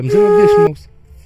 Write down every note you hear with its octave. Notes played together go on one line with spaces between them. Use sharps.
G#4